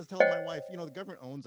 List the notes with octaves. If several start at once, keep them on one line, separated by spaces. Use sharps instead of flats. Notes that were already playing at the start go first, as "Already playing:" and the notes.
C5 C#5 D#5 F#5 G5